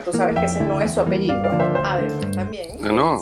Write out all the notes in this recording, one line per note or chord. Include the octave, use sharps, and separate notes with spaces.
E3 A#3
F2 E5 G5
D3 A3 E4
E2
E3 G3 A#3
G2 D5 F5
D5 F5
D3 F3 A#3 D4
C5 E5
D2 C5
D3 A3
G2